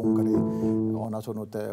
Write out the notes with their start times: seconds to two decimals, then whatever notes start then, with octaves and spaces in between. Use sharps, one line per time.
0.03 A2
0.33 E3 A3 E4
0.62 A2